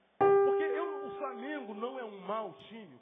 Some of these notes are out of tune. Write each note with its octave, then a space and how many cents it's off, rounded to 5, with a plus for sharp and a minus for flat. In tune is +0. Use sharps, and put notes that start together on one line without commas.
G4 +20